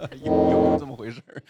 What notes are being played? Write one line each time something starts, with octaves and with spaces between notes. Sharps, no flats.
F2 A2 D#3